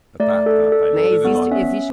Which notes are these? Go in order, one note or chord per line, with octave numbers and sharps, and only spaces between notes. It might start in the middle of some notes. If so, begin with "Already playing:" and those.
A3 D5
A4
A4
A4
B3
C#4 E5